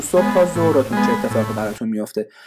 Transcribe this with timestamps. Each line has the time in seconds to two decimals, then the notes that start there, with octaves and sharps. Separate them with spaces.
0.17 G#3 B3
0.55 A2
0.92 G#3 B3
1.30 A2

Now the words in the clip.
صبح تا ظهرتون چه اتفاقی براتون میفته